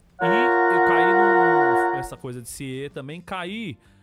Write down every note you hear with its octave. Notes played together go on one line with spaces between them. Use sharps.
F4 A#4 C#5 F#5 A#5